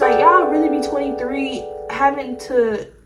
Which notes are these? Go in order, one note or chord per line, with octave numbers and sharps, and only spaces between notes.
G#4 A4 B4 D5 F#5 G5